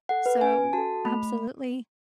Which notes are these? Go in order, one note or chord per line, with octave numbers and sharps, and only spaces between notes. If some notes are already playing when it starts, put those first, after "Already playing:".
A4 F#5
B4
C#4 G#5
F#4 A4 A5
A3 B5